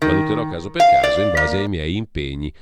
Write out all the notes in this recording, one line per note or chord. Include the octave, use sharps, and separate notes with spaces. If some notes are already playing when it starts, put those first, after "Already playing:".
D#3
F5
D5
A#3